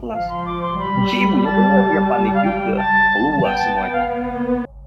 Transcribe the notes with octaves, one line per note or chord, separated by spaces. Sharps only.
F3 F5
C6
D6
C6
G3 B5
B5
A5
A5
F5
G5
A5
A5
B3 G5
A5
G5
F5